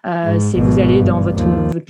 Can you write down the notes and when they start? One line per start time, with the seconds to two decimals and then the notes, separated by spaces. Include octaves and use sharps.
0.25 G#2
0.55 G#1 B2
0.98 G2
1.33 D#2 F3